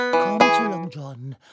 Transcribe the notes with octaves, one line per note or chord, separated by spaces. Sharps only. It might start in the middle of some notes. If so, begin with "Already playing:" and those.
Already playing: B3
E3
E3 G#4